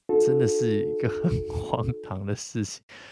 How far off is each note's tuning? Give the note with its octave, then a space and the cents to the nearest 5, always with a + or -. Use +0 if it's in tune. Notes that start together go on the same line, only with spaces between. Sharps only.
D#4 -35 F#4 -45 A4 -15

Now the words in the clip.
真的是一个很 荒唐的事情，